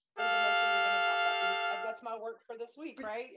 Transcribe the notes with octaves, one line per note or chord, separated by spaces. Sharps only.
G4 A4 F5